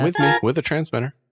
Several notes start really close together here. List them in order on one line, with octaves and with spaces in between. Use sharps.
G#4 A5 F4 G#5 A#4